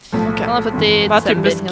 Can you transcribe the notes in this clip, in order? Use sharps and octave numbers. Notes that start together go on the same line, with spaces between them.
B1 A2 F3 A3
G1 F2 E3
G2 E3 G3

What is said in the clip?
Okay. Han er født i desember. Hva er desember. typisk eh,